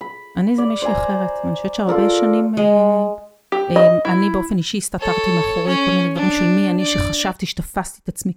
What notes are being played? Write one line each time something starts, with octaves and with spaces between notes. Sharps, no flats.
B5
D5
C5 D5 G#5 A#5
F4 A4 A#4 D5
G#3
G4
D#5
E4
A4 C#5
C#4 C#5
D4
D5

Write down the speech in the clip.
אני זה מישהי אחרת. ואני חושבת שהרבה שנים... אמ, אני באופן אישי הסתתרתי מאחורי כל מיני דברים של מי אני, שחשבתי שתפסתי את עצמי